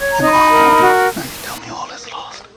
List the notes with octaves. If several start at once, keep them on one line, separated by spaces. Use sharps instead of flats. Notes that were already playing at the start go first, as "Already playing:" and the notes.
Already playing: C#5
A#5
D#4 C6
B5
A#4
F#4